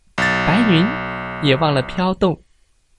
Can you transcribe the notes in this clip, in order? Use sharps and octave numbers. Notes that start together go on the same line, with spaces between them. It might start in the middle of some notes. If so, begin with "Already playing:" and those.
B1 A6